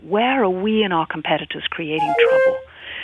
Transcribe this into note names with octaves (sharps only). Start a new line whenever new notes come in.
G#5
F5
A#4
C5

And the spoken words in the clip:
Where are we and our competitors creating trouble?